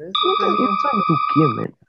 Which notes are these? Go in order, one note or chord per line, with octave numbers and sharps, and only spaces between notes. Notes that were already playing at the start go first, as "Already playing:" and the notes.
D6 D#6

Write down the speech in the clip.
Esse, Não, tens- é não sabes o que mano.